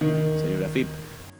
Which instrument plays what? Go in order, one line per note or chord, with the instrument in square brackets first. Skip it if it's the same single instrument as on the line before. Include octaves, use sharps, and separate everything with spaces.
[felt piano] D#3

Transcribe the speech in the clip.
señor Afip.